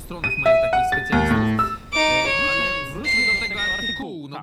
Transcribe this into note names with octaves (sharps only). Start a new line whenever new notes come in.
D#7
E5
F#5
A6
D#2
A2
E6
D#4 D6
C#5
C7
A#6